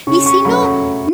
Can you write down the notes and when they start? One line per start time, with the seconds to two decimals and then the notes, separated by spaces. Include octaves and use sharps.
0.07 C#3 C#6
0.26 C#6
0.45 F#3 A3 B5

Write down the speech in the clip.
Y si no,